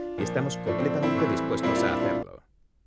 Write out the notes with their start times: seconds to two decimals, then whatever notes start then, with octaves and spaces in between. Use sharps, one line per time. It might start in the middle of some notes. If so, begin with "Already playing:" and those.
Already playing: D4 F4
0.18 A#2 F3
0.66 A2 F3 D4
0.78 C4
0.90 D4
1.03 C4 E4
1.15 A2 E3 G3
1.63 A#2 G3 C4 E4
1.76 D4 F4
1.87 D4 F4
2.00 D4 F4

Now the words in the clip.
y estamos completamente dispuestos a hacerlo.